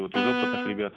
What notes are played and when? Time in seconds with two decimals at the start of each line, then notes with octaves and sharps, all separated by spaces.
0.14 B3